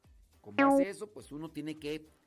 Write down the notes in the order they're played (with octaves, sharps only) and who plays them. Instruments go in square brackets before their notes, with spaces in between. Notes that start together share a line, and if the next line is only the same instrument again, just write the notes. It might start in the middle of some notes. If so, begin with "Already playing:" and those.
[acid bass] C#4